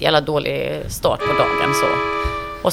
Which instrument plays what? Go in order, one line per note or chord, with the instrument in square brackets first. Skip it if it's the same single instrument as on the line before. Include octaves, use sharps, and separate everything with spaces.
[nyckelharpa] E4 G#4 [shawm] D5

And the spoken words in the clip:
jävla dålig start på dagen så. Och